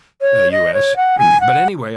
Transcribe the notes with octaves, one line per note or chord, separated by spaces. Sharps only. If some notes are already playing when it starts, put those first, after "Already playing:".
C#5
D#5
C#5
F#5
G#5
F#5